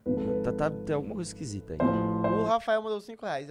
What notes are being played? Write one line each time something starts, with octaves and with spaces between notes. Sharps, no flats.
G#1 G#2 F3 B4
A4
B4
A1 A2 F3 C5
C5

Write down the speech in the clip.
Tá, tá, tem alguma coisa esquisita aí. O Rafael mandou 5 reais.